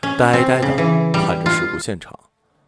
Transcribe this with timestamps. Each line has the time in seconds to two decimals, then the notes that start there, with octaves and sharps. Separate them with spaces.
0.03 C#4
0.33 C4
0.62 C#3
0.78 E3
1.14 G3
1.46 F4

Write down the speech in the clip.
呆呆地看着事故现场。